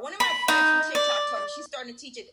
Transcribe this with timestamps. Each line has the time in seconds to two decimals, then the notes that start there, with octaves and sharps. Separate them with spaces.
0.20 B5
0.48 D#4
0.95 D5